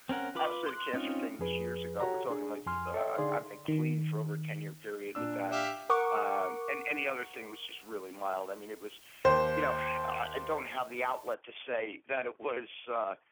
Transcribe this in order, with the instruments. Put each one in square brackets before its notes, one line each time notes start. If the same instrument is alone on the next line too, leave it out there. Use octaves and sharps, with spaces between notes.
[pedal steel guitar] C4 C#4 A#4 F#5
F4 B4 B5 D6
C6 D6 F#6
C4 C#4 D#4 F4
[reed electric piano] F2 F3 G#4 B4
F#4 G4 A4 C#5 F#5 A#5
D4 G#4
F2 G#5 C6 F6
A4 C#5 E5 G5
D3 D#4 G#4 D5 F5 C6
[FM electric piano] D#3
[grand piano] A#2 D4 E6
[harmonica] G4 E5 F5
[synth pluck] A#4 F#5 C#6 D6
[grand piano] D#2 C5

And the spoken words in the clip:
obviously the cancer thing was years ago. We're talking like, uh, I've- been clean for over a 10 year period with that. Um, and any other thing was just really mild. I mean, it was, you know, I, I don't have the outlet to say that it was, uh,